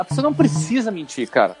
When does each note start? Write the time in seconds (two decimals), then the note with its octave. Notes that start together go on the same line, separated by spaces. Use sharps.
0.11 D3
0.40 D#3
0.48 D3
0.56 D#3